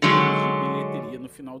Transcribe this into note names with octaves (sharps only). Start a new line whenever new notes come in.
D3 D#3 F#3 G#3